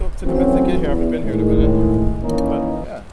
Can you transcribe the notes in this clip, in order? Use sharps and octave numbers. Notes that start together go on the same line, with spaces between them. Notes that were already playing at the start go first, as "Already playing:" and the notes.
E3 F#3 A3 C4 C#4
E2
A2 D#3 G#3
A#2 D#3 E3 A#3 C#4 D#4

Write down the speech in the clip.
a, took a minute to get here. I haven't been here in a minute. But yeah.